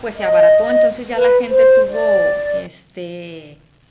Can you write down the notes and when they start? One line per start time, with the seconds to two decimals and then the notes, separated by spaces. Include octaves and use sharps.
0.16 D#5
1.15 B4
1.49 C5
1.92 D5